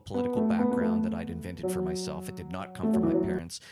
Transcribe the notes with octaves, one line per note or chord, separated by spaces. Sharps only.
B3
A3
B3
B3
A3
F#3
A3
F#3
E3
F#3